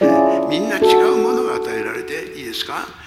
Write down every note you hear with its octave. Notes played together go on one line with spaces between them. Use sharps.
C#4 D4 E4 F4 G#4 D5
F#4 A4